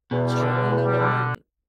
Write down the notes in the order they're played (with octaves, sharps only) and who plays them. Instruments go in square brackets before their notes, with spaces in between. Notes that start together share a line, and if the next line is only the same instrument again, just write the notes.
[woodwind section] E2 [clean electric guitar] B2
[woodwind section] G3
D3
E2
E2
G3
D3